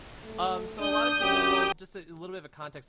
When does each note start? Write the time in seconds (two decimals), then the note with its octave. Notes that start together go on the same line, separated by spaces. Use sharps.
0.24 A3
0.80 D4 D#6 G6
1.21 F#2 G4